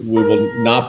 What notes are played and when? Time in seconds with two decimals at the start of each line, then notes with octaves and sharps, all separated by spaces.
0.16 A#4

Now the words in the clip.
we will not